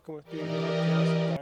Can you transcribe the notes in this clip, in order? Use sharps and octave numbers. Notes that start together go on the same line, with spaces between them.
E3 G4 A#4 D5 D#5